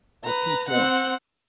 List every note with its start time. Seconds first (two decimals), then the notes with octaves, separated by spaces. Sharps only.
0.24 B4 A#5
0.69 C4 F#5